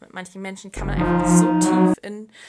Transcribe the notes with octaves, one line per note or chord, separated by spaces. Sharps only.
F#1
F3 D#4
F#3